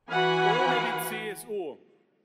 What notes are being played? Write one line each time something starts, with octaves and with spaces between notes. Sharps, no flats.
E3 F#4 F#5 G#5 B5